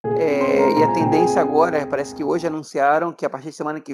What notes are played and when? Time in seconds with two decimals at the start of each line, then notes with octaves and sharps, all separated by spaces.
0.04 A#2 G#4 G#5
0.28 C4
0.41 C5 C6
0.52 G#3
0.58 A#4 A#5
0.76 A#2 A#5
0.88 G#5
1.00 A#2 G5
1.12 G#4 G#5
1.24 C4